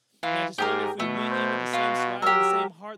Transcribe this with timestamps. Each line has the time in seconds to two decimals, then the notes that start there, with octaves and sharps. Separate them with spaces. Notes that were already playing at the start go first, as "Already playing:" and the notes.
0.23 E3 F4
0.58 G#2 G4 G#4 A#4
1.00 B2 A3
1.31 C5
1.73 F4 F#4
2.22 F#3 G4 A#4 E6